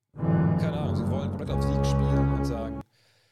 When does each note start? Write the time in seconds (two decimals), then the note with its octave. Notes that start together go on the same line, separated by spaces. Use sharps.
0.17 G#1 F2 A2 D3 E3 F#3
0.75 F#1 D2 G2
1.44 C#2 C#4